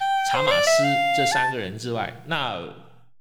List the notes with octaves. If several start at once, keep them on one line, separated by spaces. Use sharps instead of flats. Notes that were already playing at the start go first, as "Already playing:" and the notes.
Already playing: G5
C5
C5
D5
E5
F5
A5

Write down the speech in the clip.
查马斯这三个人之外，那。